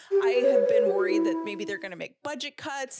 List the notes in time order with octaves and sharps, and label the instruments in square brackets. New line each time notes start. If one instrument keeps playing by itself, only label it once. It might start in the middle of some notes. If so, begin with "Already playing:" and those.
[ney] G4
B4
C#5
B4
C#5
B4
G4
F#4
E4